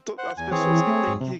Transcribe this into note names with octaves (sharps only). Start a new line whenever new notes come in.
C5 F#5
E2 G#5
E3 C4 G#4 C#5
A3
G#2
C3